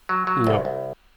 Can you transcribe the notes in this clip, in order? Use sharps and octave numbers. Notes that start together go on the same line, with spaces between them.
F#3
F#3
C2
C2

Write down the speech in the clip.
ja.